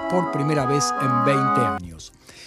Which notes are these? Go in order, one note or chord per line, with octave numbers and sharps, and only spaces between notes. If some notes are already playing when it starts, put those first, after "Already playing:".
Already playing: C#4 E4 B5
B3 G#4
B5
B3 G#4 G#5
G#3 C#4 G#4
G#5
G#3 C#4 G#4 F#5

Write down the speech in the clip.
por primera vez en 20 años.